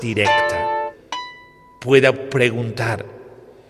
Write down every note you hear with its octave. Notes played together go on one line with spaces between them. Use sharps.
F4 A4 D5
B5